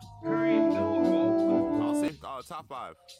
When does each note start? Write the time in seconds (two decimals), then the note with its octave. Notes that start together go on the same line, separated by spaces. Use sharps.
0.24 D3 E4
0.48 A3 D4
0.66 D4
0.72 G2 E4
0.96 F#3 B3 D4
1.20 A2
1.45 G3 B3 D4
1.69 A2 D4